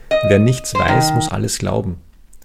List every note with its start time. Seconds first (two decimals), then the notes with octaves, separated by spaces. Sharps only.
0.11 D#5
0.75 C5
0.88 D#3